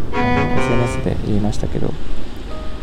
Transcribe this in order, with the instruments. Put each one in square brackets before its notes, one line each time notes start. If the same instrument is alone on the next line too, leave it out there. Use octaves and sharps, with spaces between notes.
[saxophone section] C#3 [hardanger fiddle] B3
[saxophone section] C#3
C3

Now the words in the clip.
あの SNS で言いましたけど